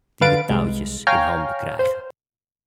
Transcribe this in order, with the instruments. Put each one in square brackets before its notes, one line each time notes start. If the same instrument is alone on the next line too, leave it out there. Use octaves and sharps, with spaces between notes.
[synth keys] D3 B4 F5 A6 D7
C2 G#3
C#5 F5 G5 G#5 A#5 F6
C5